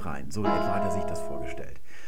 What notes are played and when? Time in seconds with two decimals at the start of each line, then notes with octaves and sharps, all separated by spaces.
0.44 G#3 E4 F4